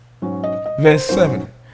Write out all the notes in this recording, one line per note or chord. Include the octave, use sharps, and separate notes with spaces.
G#2 F#3 C#4
D#5
D#5
C5
G#2 F#3 C#4 C5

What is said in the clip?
Verse 7.